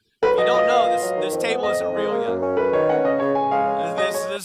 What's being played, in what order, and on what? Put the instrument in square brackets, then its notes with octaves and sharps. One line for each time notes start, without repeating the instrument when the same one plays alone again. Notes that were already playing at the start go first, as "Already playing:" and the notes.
[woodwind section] F#3 [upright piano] B4
[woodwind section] F#3 [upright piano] D#5
[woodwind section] F4 [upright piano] D#5
[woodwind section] A#3 [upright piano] F5
[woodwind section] F4
F#3
D#3
F2
B3
[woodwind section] F2 [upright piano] D#5
[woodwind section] F2
G#3
A#3
F#2
C#4
[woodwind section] F#2 [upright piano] B4
[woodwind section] D#3 [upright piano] C#5
[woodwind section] C#4 [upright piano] F#5
[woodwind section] C#3 [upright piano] D#5
[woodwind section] C#3 [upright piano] C#5
[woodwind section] C#3 [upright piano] G#5
[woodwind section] G#3 [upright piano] F5
[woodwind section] C#3
G#3
[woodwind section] F#3 [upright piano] D#5
[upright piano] C#5